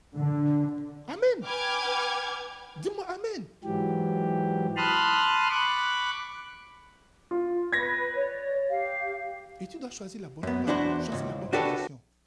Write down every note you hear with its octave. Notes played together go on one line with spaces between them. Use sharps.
D3
B4 G5 G#5 D6 F6 G#6
G#2 E3 F#3 G4
A5 B5 C6 D#6 F6 F#6
B5 C#6 D6 F#6
F4
B4 G#6 A#6
C#5 D5
G4 F5
F#2 B3
E2 D4 E4 F#4 C5
C#2 G#2
D4 F#4 G4 A4 B4 C#5